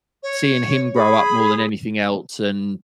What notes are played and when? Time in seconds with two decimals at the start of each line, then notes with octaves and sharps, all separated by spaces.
0.23 C#5
0.95 G#4 B5